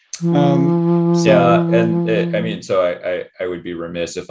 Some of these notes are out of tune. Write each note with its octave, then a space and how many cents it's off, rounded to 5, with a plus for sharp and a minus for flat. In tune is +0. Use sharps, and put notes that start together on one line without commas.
F3 -45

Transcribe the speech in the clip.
Um, so, yeah, and uh, I mean, so I, I I would be remiss if